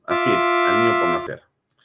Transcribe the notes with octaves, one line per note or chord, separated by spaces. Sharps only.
F4 E5 D6